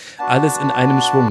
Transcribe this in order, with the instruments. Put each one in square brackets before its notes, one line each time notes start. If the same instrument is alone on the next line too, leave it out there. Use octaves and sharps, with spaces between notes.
[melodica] B3 D4 F#4 A5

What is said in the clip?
alles in einem Schwung.